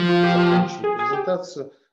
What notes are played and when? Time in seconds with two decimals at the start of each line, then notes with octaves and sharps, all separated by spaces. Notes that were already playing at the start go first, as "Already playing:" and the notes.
Already playing: F3
0.09 F4
0.23 G4
0.84 G#4
0.99 G#4
1.13 G4